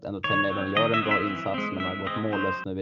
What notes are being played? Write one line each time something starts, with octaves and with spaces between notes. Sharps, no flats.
D#3 C#5
F#3 C4
D#3 D#5
E5
F#3 C4
E5
E3
G#3 C4
E3 E5
G#3 C4 D#5
F#3 C5